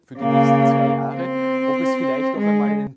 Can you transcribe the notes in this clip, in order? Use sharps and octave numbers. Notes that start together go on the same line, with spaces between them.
C#3 A#3
C4
G#3